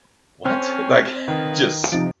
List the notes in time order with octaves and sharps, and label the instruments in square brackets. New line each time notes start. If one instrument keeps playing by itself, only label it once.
[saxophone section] F2 C#4 [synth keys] C4 [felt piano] G5 F6
[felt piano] D#3 [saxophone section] A#3 D#4 B4
[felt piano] C3 A6 D7 [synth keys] F3 D#4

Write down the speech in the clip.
what? Like, just